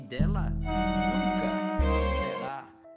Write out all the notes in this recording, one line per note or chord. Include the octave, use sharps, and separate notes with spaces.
E1 D#3 G#3
F#3 G3 D#4 F#5
C#2 C#3 G3 A#3 C5 C#5 C6